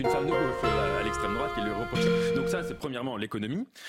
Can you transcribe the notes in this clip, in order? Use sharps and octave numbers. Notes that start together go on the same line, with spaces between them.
F#4 A#4 F5
A#4 C5 C6
C#2 F4 G#4 C6 E6
F3 A3 A#4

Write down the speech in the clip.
une femme de gauche euh, à, l'extrême droite qui lui reproche ça. Donc ça, c'est premièrement l'économie.